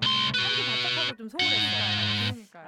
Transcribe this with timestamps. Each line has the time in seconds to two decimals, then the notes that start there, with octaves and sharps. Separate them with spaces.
0.03 C2 C6
0.34 F#4 B4
1.40 G#2 F#5